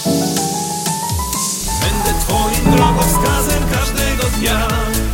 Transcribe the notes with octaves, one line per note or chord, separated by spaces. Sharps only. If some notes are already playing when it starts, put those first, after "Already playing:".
F#2 C#3 E3 G3 A#3 E5
F#5
G5
G#5
G#5
A5
A#5
B5
C6
A5
A5
G#5
G#5
F#1 E2 C#3 A5
A#5
A#5
B5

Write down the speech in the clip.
Będę twoim drogowskazem każdego dnia.